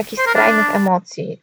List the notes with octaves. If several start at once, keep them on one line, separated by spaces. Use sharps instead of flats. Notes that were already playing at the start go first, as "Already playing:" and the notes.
C5
A#4
D4